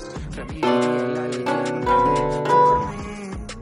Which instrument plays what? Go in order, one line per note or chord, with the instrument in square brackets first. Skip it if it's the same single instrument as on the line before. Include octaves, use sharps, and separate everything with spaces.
[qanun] B2 C6 [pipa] A4 D5
[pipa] C#4 D4 [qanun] F#5
[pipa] C4 C#4 B4
[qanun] D3
[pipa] G#3 B4